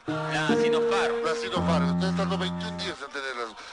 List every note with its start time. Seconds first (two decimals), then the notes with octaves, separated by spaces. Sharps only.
0.08 D#3
0.49 A#3
1.56 F2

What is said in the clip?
la Sinopharm. La Sinopharm. Ustedes tardó 21 días en tenerlas.